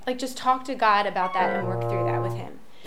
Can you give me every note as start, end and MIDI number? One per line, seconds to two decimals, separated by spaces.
1.22 1.38 85
1.38 1.61 46
1.38 1.61 49
1.38 1.61 55
1.38 1.61 72
1.38 1.61 78
1.38 1.61 83
1.62 2.39 46